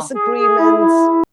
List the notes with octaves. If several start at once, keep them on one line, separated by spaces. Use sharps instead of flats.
G#4
G#4
E4
E4